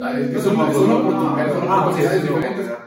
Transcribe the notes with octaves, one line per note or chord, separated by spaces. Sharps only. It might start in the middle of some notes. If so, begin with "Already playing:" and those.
Already playing: B3
C#3
G#4
D#4
B3
C#3
F#3
D#3
D#3
D#4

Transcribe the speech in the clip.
Es que son, oportunidades, ah, diferentes.